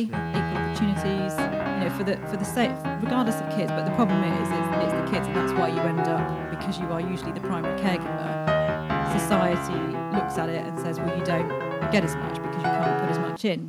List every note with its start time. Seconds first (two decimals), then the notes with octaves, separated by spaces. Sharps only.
0.13 E2
0.34 E2
0.55 E2
0.76 E2
0.96 D#3
1.18 D#3
1.38 C2 C#4
1.52 D#4
1.60 C2
1.66 C#4
1.80 C3
2.01 C2
2.22 D#3
2.42 E2
2.63 D#3 C4
2.85 E2 C#4
3.05 D#3 C#4
3.26 D#3
3.47 D#3
3.68 D#3
3.88 F#2
4.09 E3
4.31 F#2
4.51 E3
4.72 C2 D#4
4.92 C3
5.13 C2
5.35 C3
5.56 E3 F#4
5.76 C#3 E4
5.97 E3 F#4
6.18 D#2
6.39 D#3
6.59 C#2
6.81 C#2
7.02 C3
7.22 C2
7.43 C3
7.64 C2 C#5
7.85 E3
8.06 D#3
8.26 D#3
8.47 D#2 D#5
8.68 D#2
8.90 C#2
9.10 E3
9.31 C#2 E5
9.52 C#2
9.72 C3
9.93 E3
10.14 C#2 F#5
10.35 C3
10.57 E3
10.77 C3
10.97 E2 E5
11.08 C#5
11.19 C3 C#5
11.30 C5
11.39 C#3 A4
11.50 C5
11.60 E3 C5
11.71 C#5
11.81 D#2 E5
12.02 C#3
12.23 E3
12.44 C#3
12.64 E3 F#5
12.74 E5
12.83 C#3 F#5
13.07 E3